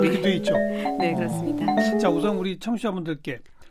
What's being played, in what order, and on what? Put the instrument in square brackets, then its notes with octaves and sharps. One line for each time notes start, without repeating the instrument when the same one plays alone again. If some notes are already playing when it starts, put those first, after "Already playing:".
Already playing: [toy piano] B4
[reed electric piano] F#4
[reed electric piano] G#3 [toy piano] C#5
[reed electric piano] G#4
[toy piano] D5
[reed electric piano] G#3 [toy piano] E5
[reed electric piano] G#4
[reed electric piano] C#4 [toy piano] F#5
[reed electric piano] F#3 [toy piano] F#5
[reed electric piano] A3
E3
D4
G#3
[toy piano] F#5
[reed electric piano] A3 [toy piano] E5
[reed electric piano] G#4
D4
A4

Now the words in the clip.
그렇게 돼 있죠. 네, 그렇습니다. 어. 자, 우선 우리 청취자분들께